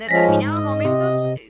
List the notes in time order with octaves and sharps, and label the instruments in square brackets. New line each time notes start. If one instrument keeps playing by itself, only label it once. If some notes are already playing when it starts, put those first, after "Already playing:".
[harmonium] F3 G#3 C#4 [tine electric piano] A#6 B6
[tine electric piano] G#2
[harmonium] D#5
[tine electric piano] C3